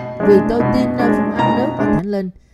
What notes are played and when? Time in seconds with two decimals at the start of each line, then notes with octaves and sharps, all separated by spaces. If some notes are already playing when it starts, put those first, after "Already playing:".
Already playing: B2
0.20 G#3 D4
0.60 B2
0.99 G#3 D4
1.39 B2 A#5
1.79 G#3 D4